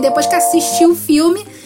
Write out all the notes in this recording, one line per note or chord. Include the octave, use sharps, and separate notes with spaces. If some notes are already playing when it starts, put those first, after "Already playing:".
Already playing: A#4 C5 D5 F5
A#3 D4 F4
A#3 D4 F4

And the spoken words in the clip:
Depois que assistir o filme,